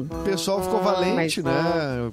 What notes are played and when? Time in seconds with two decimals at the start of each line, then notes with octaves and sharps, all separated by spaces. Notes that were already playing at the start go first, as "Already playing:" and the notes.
0.10 E3
0.55 F#3
1.45 E3